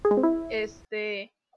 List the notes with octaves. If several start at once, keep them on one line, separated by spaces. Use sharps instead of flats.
G#4
G#3
C4
E4